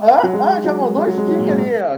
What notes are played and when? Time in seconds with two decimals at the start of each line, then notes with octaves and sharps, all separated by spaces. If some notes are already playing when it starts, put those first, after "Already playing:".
0.23 F#3
0.33 G#3
0.64 F#3
0.96 G#3
1.07 F#3
1.18 G#3
1.28 F#3
1.38 A#2
1.48 G#2